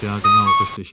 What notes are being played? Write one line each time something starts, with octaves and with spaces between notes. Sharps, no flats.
D#6
C#6